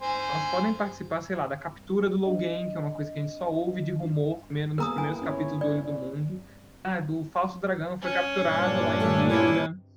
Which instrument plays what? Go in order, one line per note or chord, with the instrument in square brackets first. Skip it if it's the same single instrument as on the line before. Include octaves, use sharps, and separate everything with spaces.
[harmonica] C5 G#5
[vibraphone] D4 D#5
[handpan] A#3 B3 G#4 [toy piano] A#4 A#5 D#6
[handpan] E4 [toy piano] G#5
[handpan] C#4 E4 C#5
[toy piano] D5
[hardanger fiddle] C#4
[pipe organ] G2 A#2 D4
[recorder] A3
[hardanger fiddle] C#4 [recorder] E4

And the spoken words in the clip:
Elas podem participar, sei lá, da captura do Logan, que é uma coisa que a gente só ouve de rumor, primeiro nos primeiros capítulos do Olho do Mundo. Ah, do falso dragão foi capturado lá em Gilda.